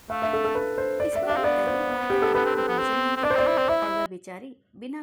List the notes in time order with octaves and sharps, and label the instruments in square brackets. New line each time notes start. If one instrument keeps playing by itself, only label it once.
[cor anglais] A3 [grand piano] F5
[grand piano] E5
A4
A4
B4
C5
D5
E5
[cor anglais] D4 [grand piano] F5
[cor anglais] C4
[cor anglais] B3 [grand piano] D5
[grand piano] C5
G4
A4
[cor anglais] B3 [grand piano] B4
[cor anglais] C4
C4
B3
C4
C4
[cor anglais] D4 [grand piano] D5
[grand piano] C5
[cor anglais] C4 [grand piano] D5
[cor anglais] E4
C4
[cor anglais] E4 [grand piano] E5